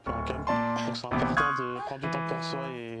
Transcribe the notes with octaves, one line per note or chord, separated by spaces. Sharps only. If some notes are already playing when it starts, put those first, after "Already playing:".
D1 C#6
A#2 D5 A5 C6
A#1 C3 E3 B3 D6
C6 C#6 D#6 F6 F#6 G#6
E3